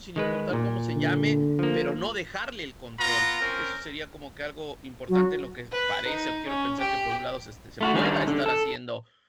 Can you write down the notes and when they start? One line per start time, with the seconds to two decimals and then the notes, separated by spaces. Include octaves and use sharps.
0.16 D#3 G#3 B4
0.53 A#2
0.96 D3
1.59 F3 A#3
2.98 B3 F4 A#5
3.40 C4 C#4 A#4
5.09 F#3 F#4
5.71 B4
6.08 D#4
6.47 C#4
6.80 G4
7.81 A3 F4 F#4
7.94 D#3 G3 C#4 D4
8.28 D3
8.46 A4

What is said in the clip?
Sin importar cómo se llame, pero no dejarle el control. Eso sería como que algo importante en lo que parece o quiero pensar que por un lado se, se pueda estar haciendo.